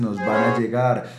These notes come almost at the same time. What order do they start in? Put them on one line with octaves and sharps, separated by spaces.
G#4 C5 B3 C#4 C#5